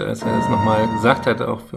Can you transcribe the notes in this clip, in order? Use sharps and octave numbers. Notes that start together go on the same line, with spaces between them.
F1 G2 A#5